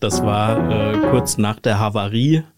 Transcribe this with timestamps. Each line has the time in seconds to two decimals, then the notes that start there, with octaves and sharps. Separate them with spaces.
0.11 E2 B2 F#3
0.48 C#4
0.57 E2 C#3 E3 B3
0.80 C#4
0.94 D#4
1.03 E2 C#3 F#3 C#4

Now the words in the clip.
Das war äh, kurz nach der Havarie